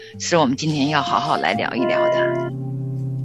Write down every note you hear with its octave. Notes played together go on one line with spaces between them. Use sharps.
F5
F4 D#5 E5 B5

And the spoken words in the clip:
是我们今天要好好来聊一聊的。